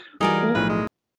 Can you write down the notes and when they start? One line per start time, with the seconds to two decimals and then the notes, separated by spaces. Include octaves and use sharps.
0.21 E3 G3 D#4 F#4 G#4 A#4 D5 G#5
0.55 B1 A2 F3 B4
0.69 G#3